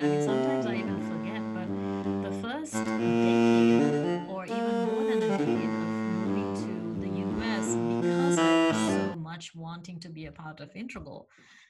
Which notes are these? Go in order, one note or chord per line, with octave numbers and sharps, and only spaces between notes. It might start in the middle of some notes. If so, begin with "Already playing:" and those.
Already playing: D3
C3
A#2
A2
G2
A2
G2
G2
A2
A2
A#2
D3
D3
F3
A#3
A3
A3
G3
D3
A#2
A2
G2
A2
G2
A2
A#2
F3
E3
A2
G2